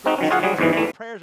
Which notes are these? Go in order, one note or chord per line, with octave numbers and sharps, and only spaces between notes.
C4 D#4 F#4
D#3 F#3 C#4
F4 F#4 G#4 F5 F#5
F#3 G3 G#4
E2 G#2 E3
E3 A3